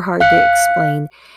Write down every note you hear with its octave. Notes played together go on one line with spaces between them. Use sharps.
F5 F#6 C#7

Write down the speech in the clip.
hard to explain,